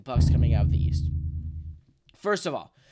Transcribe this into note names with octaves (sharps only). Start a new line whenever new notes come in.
F1 D#2 C3